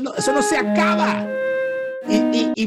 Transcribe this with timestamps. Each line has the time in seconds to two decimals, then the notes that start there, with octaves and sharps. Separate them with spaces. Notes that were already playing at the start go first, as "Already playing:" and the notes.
0.18 G#4
0.65 G#3
1.25 C5
2.04 B3 D#4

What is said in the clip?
no, eso no se acaba. Y,